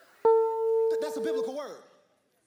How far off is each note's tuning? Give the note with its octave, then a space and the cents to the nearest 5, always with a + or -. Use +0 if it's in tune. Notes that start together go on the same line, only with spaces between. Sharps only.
A4 +35